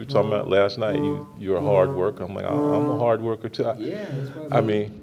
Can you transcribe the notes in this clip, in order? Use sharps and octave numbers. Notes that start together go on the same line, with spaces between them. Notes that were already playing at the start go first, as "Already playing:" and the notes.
C#3
D3
D3
C#3
D3
C#3
C#3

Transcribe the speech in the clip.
were talking about last night, you you're a hard worker. I'm like "I- I'm a hard worker too. I, Yeah, that's what I mean,